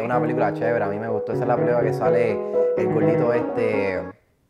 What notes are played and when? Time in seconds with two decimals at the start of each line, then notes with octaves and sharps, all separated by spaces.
0.12 D#3 B4 F#5
0.37 G#4
0.61 B4 F#5
0.85 G#4
1.09 B4 F#5
1.32 C#3 F#4
1.45 C#3
1.57 D#3 B4 E5
1.69 E3
1.81 C#3 F#4
2.05 E3 B4 E5
2.29 G#3 F#4
2.53 B4 E5
2.77 F#3 F#4
2.90 D#3
3.01 D#3 B4 E5
3.13 D#3
3.25 A#3 A#4
3.34 D#4
3.41 C#4
3.49 C#5 F#5
3.57 B3
3.73 C#4 A#4
3.97 C#5